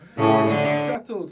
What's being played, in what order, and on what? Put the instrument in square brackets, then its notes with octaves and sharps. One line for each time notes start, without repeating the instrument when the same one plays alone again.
[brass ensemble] A2 [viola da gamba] C#3
[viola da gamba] D3